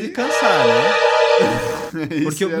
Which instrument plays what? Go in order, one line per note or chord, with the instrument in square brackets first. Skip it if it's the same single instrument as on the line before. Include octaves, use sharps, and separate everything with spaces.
[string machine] A#4 B4 D5 D#5 G#5 A5